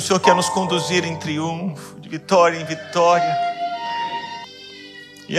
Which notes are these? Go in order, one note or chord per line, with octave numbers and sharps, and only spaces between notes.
E5 F#5 G5 A5 A#5 C6
F5
A#5